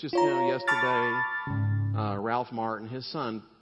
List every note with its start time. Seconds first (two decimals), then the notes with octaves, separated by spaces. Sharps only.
0.13 F4 C#5 A#5
0.67 A5 B5 C#6 D6 F6 A6
1.47 G#2 C#3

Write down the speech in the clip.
Just, you know, yesterday, uh, Ralph Martin, his son,